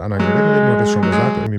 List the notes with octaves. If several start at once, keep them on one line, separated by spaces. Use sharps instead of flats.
F#3 G#3
F#3
G#3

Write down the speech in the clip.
anderen Geräten reden, du hattest schon gesagt, irgendwie